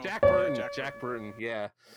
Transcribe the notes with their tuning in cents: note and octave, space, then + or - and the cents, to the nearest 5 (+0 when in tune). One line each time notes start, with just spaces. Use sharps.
C#5 +45